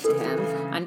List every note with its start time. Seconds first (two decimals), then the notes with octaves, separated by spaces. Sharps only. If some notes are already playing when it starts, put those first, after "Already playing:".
0.04 E3 A4
0.21 E3
0.38 C#3
0.55 C#3